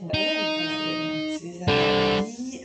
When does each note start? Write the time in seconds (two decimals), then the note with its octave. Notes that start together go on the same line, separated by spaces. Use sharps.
0.14 D#4
1.68 D3 G3 C4